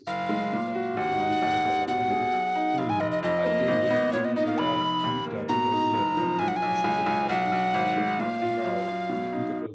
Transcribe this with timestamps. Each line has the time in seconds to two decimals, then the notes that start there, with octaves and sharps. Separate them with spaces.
0.07 F#1 F5
0.29 G#3
0.53 A#2
0.75 F#4
0.97 D#2 F#5
1.20 D#4
1.42 D#2
1.65 D#2
1.88 B2 F#5
2.11 G#4
2.33 B1
2.55 D#4
2.78 F1 F5
2.89 G#5
3.00 F1 D#5
3.11 D#5
3.23 F2 D#5
3.46 A#3
3.68 G#1
3.90 B3
4.13 A#2 C#5
4.25 D#5
4.36 D#4 D#5
4.47 F5
4.58 F1 B5
4.81 F1
5.04 D#2
5.26 A#3
5.49 B2 A#5
5.72 D#4
5.93 F#1
6.17 F3
6.39 B1 G#5
6.48 F#5
6.56 G#5
6.62 B1
6.84 C#2
7.06 C#2
7.29 B1 F#5
7.52 B1
7.74 G#1
7.97 G#3
8.19 A#2 F5
8.42 F4
8.64 F#2
8.87 F#2
9.09 B2
9.33 D#4